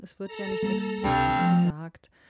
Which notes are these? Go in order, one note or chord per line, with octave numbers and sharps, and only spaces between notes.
A4 A#5
G3 A#3
C#2 G2 C3 C4 F6
F3 A3